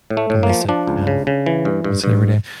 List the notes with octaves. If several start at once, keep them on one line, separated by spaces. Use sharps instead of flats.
A2
A3
A2
A#3
F3
F3 D4
C#2
C#3
C#3
E3
G2
G2
G2